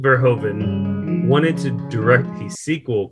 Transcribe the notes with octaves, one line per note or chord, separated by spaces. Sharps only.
C#3
F3
G2 C#3 G3
G#3
D#3
F3 G#3
C#3
C#3
C#3
D#3
F3 G#3
G#3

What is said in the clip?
Verhoeven wanted to direct a sequel